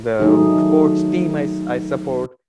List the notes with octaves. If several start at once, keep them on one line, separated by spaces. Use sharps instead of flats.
D#3 F#3 A3 D#4 G#4